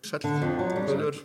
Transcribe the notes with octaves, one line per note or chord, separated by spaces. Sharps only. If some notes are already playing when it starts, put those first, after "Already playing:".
D3
F2
F#3
G3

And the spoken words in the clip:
Sæl, Guðlur.